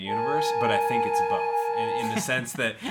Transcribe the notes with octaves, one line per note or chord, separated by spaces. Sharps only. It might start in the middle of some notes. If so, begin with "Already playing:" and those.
A#4 G#5 A5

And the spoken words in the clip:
universe, but I think it's both. In, in the sense that